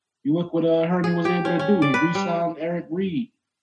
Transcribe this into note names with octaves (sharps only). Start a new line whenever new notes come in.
G#4
G4
C#4
C#4
D5
B4
G3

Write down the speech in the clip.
You look what uh, Hurney was able to do. He re-signed Eric Reid,